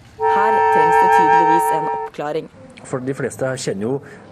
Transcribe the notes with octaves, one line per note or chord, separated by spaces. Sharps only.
A4 G5 A#5